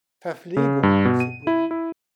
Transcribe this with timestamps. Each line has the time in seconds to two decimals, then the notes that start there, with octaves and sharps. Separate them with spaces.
0.57 C#3
0.83 G2
1.05 B2
1.20 D#7
1.47 E4
1.71 E4